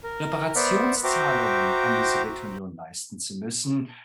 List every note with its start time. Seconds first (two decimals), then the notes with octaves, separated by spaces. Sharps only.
0.04 A#4
0.55 B3 C5 D5 E5 F#5
1.04 F#4 C5 E5 G5 A#5 D6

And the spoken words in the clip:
Reparationszahlungen an die Sowjetunion leisten zu müssen.